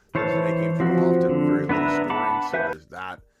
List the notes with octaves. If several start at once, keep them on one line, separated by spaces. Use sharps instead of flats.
E3 C5 C#5 A5
F3 C4 F#4
D3
B3 D4 B4 E5 A#5
F#5 A5 B5 D6
B4 E5 F#5 G#5 G6